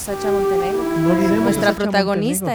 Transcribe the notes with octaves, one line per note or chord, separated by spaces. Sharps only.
G4
E4